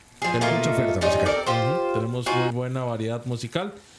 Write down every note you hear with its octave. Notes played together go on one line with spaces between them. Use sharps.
F3 G#4
A3 A#3 D#4 F4
F3 G3 C#4 D#4
C4 A4 A#4 D5
F4 G4 C5
D#4 F4 F#4 G#5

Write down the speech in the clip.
el domingo. Mucha oferta musical. Tenemos muy buena variedad musical.